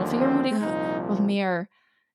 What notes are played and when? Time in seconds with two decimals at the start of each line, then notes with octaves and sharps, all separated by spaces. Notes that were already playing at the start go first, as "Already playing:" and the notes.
Already playing: D#2 D3 F3
0.19 C4
0.61 C2 A#2 F3 D#4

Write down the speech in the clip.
Of hier moet ik ja. wat meer